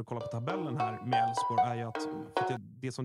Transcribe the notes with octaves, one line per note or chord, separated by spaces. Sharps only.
D5
D#3
F#4
G5
B5
F#5
D#3
F#3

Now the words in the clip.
och kollar på tabellen här med Elfsborg är ju att, för att jag, det som